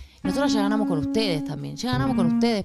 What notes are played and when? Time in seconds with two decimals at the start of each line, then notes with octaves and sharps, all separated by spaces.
0.25 C#4
1.92 C3
2.06 A#3